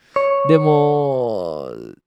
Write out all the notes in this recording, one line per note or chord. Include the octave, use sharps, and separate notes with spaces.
C#5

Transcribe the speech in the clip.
でも